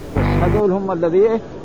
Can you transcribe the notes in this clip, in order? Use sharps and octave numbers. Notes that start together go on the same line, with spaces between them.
G1